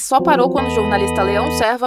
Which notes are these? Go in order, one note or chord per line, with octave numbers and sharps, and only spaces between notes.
F3 F#3 C4
E2 B3 A4 D#5 B5 D#6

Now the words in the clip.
só parou quando o jornalista Leão Serva